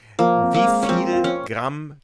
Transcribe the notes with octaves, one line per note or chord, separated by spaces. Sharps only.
F3 A#3
C4
A#3
G#3
C#4
F3 C4
F4
C#4